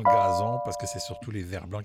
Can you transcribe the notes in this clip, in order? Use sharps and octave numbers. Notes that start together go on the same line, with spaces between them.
D5 F5 B5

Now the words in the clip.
le gazon parce que c'est surtout les vers blancs